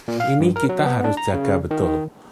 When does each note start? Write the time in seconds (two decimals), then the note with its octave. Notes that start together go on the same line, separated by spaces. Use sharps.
0.08 A#2
0.20 F5
0.40 G2
0.56 A#4
0.69 F#3
0.86 B3
1.04 D4
1.17 A#5
1.34 C#3
1.71 D#3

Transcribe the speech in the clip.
ini kita harus jaga betul.